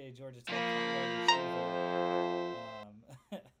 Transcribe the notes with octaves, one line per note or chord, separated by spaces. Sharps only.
F3 A#3 B5
F2 C5 E5 A#5